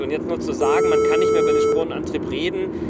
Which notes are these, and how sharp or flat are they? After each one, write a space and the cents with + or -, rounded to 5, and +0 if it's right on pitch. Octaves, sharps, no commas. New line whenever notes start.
A4 -5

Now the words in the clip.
Und jetzt nur zu sagen, man kann nicht mehr über den Spurenantrieb reden,